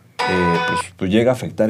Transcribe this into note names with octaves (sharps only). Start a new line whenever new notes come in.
B3 B5
B3 B4